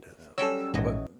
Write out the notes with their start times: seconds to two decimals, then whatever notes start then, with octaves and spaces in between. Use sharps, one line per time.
0.38 F#3 G3 C#4 A4 C#5 E6
0.74 A#1 G#2 E3 F#3 D#5